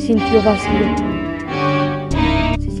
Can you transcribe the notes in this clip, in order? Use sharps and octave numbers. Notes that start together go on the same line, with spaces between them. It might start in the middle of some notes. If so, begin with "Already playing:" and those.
E2 G4
D#2 G#3
E3
D3 C#4 F#4 G4
G1
A#3 D#4 E4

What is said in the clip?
sintió vacío, se